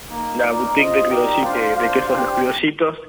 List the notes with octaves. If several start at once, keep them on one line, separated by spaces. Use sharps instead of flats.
A#3 D#4 A#4
A#3 D#4 A#4 D5
F4 C5 D#5
D#4 G4 A#4 D5 G5
D4 F4 C5 F5
D4 F4 C5 F5
D4 G4 C5 G5